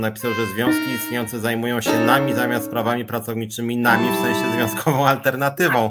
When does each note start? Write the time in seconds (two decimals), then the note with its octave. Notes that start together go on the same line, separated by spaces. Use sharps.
0.22 C5
0.67 D#4 A#4
1.86 C#4 D#4 A4
3.87 B1 G2 E4 G4 A5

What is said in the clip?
napisał, że związki istniejące zajmują się nami zamiast sprawami pracowniczymi nami, w sensie związkową alternatywą.